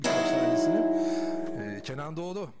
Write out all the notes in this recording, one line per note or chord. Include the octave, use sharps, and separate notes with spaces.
D#3 F#3 G#3 E4